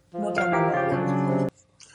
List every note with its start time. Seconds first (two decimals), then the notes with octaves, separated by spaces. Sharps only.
0.14 F3
0.38 F5
0.52 E4 G4 A#4
0.74 F4 G4
0.92 C#3 F#3 D4
1.27 C3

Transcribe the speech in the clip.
no traman nada bueno esas cosas.